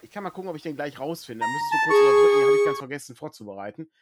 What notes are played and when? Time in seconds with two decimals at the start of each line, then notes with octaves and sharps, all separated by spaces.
1.42 A#5
1.72 A5
1.90 G#4 C#6